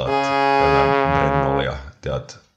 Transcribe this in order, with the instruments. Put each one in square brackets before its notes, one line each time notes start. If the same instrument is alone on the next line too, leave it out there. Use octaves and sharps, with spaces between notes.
[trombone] C#3 [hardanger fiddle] G#4